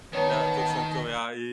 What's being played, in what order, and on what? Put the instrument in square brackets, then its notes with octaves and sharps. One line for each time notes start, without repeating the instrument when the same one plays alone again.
[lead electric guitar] D#3 [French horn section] B3 [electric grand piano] B4 C#5 A#5 [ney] A5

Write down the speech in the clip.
Ja, točno to. Ja.